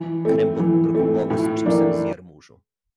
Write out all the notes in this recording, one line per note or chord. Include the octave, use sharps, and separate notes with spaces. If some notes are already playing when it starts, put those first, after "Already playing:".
Already playing: E3
A3 C4
E3
A3 C4
A2
E3 A#3 D4